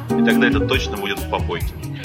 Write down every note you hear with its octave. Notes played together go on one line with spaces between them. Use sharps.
A#3 G4
C#4
B4
G4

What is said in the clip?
И тогда это точно будет в попойке.